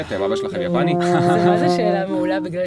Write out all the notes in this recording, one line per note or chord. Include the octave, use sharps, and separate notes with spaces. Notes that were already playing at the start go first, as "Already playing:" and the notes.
G4
F3
D#4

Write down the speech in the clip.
אתם? אבא שלכם יואו. יפני? זה מה זה שאלה מעולה, בגלל